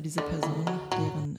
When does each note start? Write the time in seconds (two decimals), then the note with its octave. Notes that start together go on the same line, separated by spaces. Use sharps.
0.18 D3
0.43 D3 E3
0.67 F#3
0.92 A2 F#3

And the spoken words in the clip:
diese Person, deren